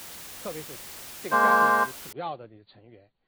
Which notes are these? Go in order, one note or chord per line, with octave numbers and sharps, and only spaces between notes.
G#3 A#3 C5